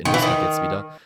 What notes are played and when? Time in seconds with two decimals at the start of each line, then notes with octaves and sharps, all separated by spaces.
0.05 D#3
0.14 E3
0.22 D#3